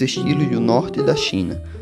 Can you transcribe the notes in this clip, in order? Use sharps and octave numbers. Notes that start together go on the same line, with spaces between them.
F#1 F2 C3 F3 F#4
G4
G#4
A4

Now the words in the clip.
estilos do norte da China,